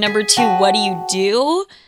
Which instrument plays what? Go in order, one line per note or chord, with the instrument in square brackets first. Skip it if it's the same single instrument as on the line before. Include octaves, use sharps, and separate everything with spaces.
[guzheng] G#4 [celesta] B6
[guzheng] F#4 B4 [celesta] F#5 G5 A5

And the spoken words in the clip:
Number two, what do you do?